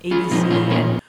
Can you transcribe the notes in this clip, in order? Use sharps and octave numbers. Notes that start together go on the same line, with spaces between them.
C#4 F4
A#2 F3 C4 D#4
C#4 F4
A#3 C#4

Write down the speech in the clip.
ABC and